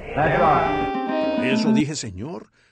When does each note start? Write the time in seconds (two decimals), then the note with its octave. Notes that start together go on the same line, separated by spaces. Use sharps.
0.24 G4 G#4
0.45 D#4
0.66 D4
0.80 C#4
0.94 C4
1.08 C4 D#4
1.22 C#4
1.37 B3
1.51 A3
1.65 A3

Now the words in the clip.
That's right. Por eso dije, Señor,